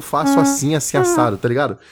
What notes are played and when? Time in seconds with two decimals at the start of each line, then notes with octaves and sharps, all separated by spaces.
0.24 C#4
0.96 F#4
1.06 F4
1.16 D#4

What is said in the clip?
faço assim, assim, assado, tá ligado?